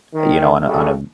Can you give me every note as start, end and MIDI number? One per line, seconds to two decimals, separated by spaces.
0.14 0.48 51
0.66 0.90 49
0.66 0.90 55
0.66 0.90 56
0.66 0.90 66
0.66 0.90 67
0.66 0.90 69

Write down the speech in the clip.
you know, on a, on a